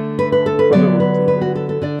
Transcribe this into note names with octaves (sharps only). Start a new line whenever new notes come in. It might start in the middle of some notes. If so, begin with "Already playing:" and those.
Already playing: D3 A3
B4
B4
A4
B4
D3 F#3 B3 D5
B4
B4
F#4
A4
A4
D3 D5